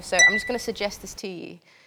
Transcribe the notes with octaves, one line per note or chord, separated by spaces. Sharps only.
B6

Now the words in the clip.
So I'm just going to suggest this to you